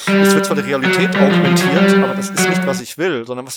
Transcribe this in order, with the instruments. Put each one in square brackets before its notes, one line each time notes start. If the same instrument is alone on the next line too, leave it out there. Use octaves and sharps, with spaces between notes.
[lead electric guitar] G3
F#3
G3
F3
F3
F#3
G3
F#3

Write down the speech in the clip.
Es wird zwar die Realität augmentiert, aber das ist nicht, was ich will, sondern was